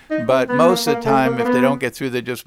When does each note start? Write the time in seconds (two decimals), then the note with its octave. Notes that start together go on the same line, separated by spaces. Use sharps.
0.11 D#4
0.30 C4
0.49 B3
0.59 B3
0.69 A#3
0.87 A#3
1.06 A3
1.25 A#3
1.39 A#3
1.45 B3